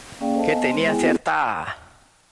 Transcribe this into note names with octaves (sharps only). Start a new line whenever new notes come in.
A#3 C#4 G#4 D5 F5 G5
A4 C5 D#5 F5 A5
B3 D#5 G#5 A5
G#3 C5 C6
B3 E4 G#4 G5 G#5
B3 C4 E4 F#4 G#4 A4